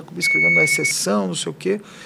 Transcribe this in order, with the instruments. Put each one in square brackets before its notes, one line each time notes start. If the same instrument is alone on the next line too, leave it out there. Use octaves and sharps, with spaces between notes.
[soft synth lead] C#7